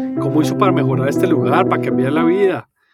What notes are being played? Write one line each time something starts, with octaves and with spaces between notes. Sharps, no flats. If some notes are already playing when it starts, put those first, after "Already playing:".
Already playing: C4
C3 E4
C4
C3
E4
B2 E3
E4
G3
E4
B3
B3